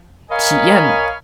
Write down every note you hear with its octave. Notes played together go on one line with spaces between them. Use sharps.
A#4 C#5 D#5 F5 G#5 B5